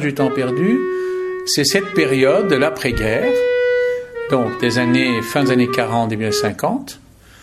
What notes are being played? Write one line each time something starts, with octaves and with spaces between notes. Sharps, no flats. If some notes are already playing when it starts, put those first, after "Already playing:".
A4
G#4
G4
F#4
G4
G#4
G4
A#4
B4
A#4
G4
F#4
E4
E4
F4
F#4
G4
G#4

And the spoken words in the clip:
du temps perdu, c'est cette période de l'après-guerre, donc des années, fin des années 40 et 50,